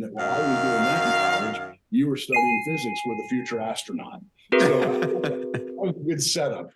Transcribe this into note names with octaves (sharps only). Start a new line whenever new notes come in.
F#2 D#3 F5
G#5 C7 D#7
C4 F#4 G#4 A#4 B4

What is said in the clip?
that while I was doing that in college, you were studying physics with a future astronaut. So that was a good setup.